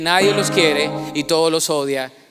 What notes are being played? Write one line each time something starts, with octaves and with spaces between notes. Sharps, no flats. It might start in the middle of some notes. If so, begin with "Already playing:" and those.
D3 G#3 C4 D#4